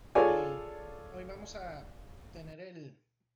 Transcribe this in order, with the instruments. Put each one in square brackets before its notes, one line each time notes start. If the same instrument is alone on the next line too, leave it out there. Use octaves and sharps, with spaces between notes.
[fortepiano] F4 G#4 A4 C#5 D5 G#5